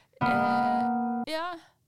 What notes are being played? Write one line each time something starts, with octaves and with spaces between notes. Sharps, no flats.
A#3 B3